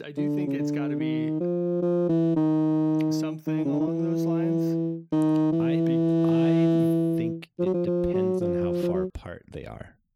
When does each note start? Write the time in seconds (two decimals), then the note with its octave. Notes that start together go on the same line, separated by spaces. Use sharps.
0.17 D3
0.47 C#3
0.59 D3
1.00 D#3
1.40 F3
1.82 F3
2.09 E3
2.36 D#3
3.47 D#3
3.65 C#3
3.73 D3
3.80 D#3
3.87 E3
5.12 D#3
5.52 E3
7.59 F3
7.66 F#3
7.74 F3
7.87 F3
8.14 F#3
8.41 F3
8.83 F3
8.94 F#3